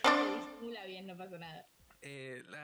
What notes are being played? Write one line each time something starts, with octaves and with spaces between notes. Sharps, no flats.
C4 D4 D5